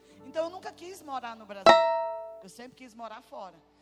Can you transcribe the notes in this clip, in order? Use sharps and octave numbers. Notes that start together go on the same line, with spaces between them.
E5 A#5